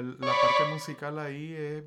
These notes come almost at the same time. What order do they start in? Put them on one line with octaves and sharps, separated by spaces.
C#5 D5 B5